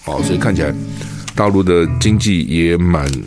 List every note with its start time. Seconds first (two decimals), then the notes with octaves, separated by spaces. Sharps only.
0.18 A2 D3 D#3 G#3 C#4 D4
1.85 E2 B2 D3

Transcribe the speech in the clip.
哦，所以看起来大陆的经济也蛮